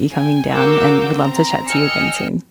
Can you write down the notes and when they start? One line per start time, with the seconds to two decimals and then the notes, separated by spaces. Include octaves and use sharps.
0.11 G5 G#5
0.51 A#3 F#4 D6 E6 G6
1.13 C4 A#5
1.66 D#5 G5 G#5 E6 F6 C#7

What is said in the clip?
you coming down and would love to chat to you again soon.